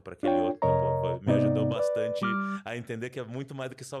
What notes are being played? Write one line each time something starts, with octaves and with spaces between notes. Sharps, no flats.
D4 F4 C#5 G5
F2 C3 A#4 C#5 D#5 A#5
G#2 C3 B3 D#4 D5
B4 D5
G3 D6 F6